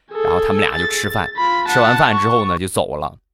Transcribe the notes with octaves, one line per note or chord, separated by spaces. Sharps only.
G#4 A4
A6
F4 B5
F#5 A5
C#6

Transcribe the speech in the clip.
然后他们俩就吃饭，吃完饭之后呢，就走了。